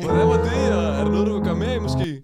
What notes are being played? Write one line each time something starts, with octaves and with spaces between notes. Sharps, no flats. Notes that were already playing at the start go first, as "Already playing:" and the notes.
Already playing: F3
E2 A4
A#4
G#3 C5
G#3
E2
C3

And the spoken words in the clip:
Hvordan var det, og er der noget, du vil gøre mere i, måske?